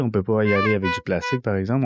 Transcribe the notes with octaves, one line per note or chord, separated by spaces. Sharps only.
C5
D5
C5
B4
B4